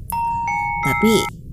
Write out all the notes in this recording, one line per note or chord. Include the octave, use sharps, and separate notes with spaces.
A#5
G#5 C#7
E6 C7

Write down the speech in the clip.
Tapi